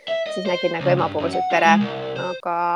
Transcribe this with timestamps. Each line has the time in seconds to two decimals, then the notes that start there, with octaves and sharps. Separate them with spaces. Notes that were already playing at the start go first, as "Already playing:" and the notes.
0.08 E5
0.27 D#5
0.46 C5
0.80 C#2
0.98 G2
1.20 F#2
1.34 F#5
1.51 F4
1.65 G#3
1.80 C2
2.16 C5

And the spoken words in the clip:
siis nägin nagu emapoolset pere, aga,